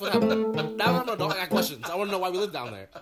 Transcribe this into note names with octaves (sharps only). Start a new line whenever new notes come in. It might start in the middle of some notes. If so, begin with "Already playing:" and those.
A#3
F2 A3
D#3
F2 F3
D#3
F2 A3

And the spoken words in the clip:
What happened? Now that I'm an adult, I got questions. I want to know why we live down there.